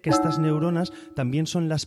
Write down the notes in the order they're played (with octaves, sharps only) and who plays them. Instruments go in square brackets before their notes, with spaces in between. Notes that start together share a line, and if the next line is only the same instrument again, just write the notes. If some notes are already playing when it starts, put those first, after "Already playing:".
[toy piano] D#4 E4 C#5 F#5 E6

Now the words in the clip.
que estas neuronas también son las